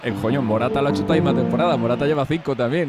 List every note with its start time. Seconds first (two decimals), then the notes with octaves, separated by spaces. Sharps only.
0.09 G2
0.29 G2
0.49 A3
0.70 A3
0.89 G2
1.10 F3
1.29 A#3